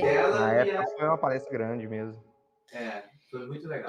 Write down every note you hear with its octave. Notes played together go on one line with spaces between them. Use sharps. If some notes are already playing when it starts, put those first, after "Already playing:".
G#4 A4 C#5